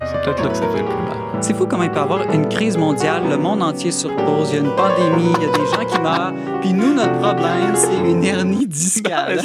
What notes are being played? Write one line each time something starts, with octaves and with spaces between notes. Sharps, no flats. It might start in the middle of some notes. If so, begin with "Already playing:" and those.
Already playing: E2 C3 E3 D5 D#5
D5
C5
A2 F#3 B3 E4 C#5
B4
A#4
G#4
G4
A2 E3 G3
F#4
G4
G#4
G#4
A#2 G3 B3 E4 A4
G#4
G#4
F#4
G4
C#3 F#3 B3 D#4
G#4
A2 F#3 A#3 D4 G4
B4
C5
D5
C#5
C5
A#2 F#3 A#3 D#4 A#4
B4
B4
B4
C5
B4
F#4
C#3 E3 G3
G4
F#4
F4
C3 F3 A3 D4 F#4
F#4
G4
F4
F#4
G#4
A4
F#2 D3 F3 A3 C4 A4